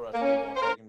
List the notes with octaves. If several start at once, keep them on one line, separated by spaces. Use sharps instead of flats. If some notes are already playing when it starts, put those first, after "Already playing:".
A#3
C#4
C5
A#4